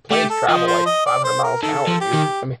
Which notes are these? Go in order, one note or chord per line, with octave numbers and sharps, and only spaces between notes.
A3 G4
A4
F3 D#5
C5
D#5
D5
C5
A#4
D#3 A4
F3
G4
D#3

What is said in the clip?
planes travel like 500 miles an hour, dude. I mean,